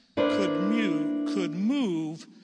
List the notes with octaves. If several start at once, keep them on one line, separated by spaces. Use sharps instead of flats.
A#3 D4 E4 B4 C5